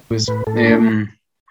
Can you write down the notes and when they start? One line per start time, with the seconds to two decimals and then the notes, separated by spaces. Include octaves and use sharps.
0.10 A2
0.28 A2 B4
0.47 A2 A4
0.64 A3 D4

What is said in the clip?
Pues eh,